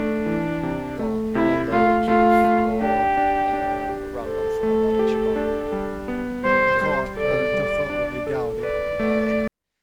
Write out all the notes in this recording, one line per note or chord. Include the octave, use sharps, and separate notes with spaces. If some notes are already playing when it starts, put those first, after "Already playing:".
Already playing: A3 D4
E3
C3
A3
C3 E4
A3 F4
A3 F4
A3
D4 G4
D4
D4
G4
A4 C5
A3
G4
D4
G3
B3
G3 C5
G3
A4 D5
G3
D4
A4
B4 D5
A3